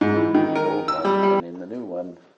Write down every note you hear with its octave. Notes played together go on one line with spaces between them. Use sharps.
G#2
E3
D#3
A#4
E6
G3
G3